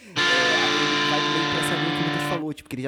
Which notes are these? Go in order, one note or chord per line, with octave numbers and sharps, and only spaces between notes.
D3 F4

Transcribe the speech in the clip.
é, ele vai meio por essa linha que o Lucas falou, tipo, que ele já